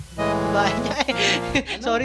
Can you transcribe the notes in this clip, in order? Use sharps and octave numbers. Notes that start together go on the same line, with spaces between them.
A2 E3 G#3 D#5
E5
A#2 F3 A#3 F5
F5